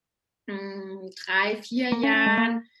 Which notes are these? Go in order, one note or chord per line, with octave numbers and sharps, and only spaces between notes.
A#3
C#4
C#4
G#3
A#3